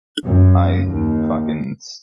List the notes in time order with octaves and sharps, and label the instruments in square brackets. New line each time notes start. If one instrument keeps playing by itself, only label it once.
[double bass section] F#2
D#2